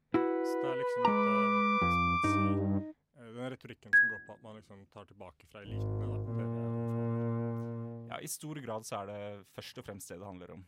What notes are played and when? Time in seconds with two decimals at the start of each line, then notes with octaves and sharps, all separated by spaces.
0.14 E4 F#4 B4
1.05 G#3 A#5 D6
1.81 F2
2.24 G2 D#4
3.93 G#6
5.67 G#1
6.31 A#2